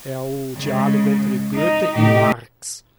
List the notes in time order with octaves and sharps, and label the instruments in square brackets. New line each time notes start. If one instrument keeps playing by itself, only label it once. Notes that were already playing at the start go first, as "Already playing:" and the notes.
[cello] C#3 G#3
D#4
[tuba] A2 [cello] D#4 G4